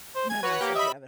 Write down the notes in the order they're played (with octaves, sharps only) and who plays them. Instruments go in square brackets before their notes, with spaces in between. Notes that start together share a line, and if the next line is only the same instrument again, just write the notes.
[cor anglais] C5
[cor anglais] G#5 [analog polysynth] G#6
[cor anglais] F#4 [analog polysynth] B4 C#5 F#5
[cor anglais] A#3 [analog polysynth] G4
[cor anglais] D#5 [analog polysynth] E5 B5